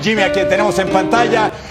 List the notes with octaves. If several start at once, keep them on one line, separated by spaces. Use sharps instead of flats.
D4 D5 E5 A#5
F4 D5 C#6 D6
G3 D#4
C#3 F#3 C#4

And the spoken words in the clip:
Jimmy a quien tenemos en pantalla